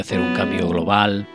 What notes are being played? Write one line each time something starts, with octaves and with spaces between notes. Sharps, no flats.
F#3 B3
G#3
A3
B3
A3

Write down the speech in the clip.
hacer un cambio global,